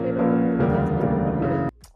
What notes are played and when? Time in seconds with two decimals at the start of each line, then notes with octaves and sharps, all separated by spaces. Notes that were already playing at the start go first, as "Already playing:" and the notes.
Already playing: A#1 A#2 A#3 C#4
0.19 A#1 A#2 A#3 C#4
0.59 E1 D2 C#3 G3 A#3
1.00 E1 D2 C#3 G3 A#3
1.40 F#2 C#3 E3